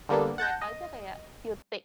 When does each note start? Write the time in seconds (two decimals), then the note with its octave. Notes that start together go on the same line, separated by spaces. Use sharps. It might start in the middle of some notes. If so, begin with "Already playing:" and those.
0.09 D3 G3 A#3 B3 D4 A4
0.38 F#5 A5 G6 A#6
0.62 D#5